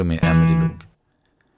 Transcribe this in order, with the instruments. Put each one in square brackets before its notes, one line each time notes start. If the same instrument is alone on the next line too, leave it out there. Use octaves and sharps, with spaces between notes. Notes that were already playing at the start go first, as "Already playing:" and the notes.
[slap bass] E3